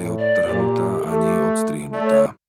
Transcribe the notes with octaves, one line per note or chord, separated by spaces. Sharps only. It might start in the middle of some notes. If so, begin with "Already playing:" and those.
Already playing: A2
D5
A#2 G4
A4
A3 G4
A3 D5
C#5